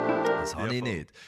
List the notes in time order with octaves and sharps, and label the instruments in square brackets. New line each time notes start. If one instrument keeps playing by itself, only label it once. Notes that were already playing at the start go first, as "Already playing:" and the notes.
Already playing: [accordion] A#2 F3 A3 D4 G4
[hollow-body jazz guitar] E4
A#4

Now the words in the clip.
Das habe ich nicht.